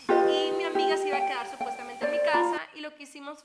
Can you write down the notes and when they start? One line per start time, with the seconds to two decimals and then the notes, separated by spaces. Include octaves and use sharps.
0.09 F4 G4 B4 D#5
0.75 G4
1.13 G5
1.61 G5
2.02 C5 D5
2.33 F4 A#5 B5